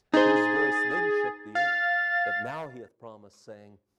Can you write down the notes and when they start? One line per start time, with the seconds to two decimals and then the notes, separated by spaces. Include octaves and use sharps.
0.14 D#4 G#4 C5 A6
1.55 F5 A6